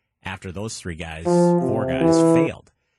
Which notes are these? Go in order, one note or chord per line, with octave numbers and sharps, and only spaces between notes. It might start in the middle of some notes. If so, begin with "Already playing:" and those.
F3
C3
E3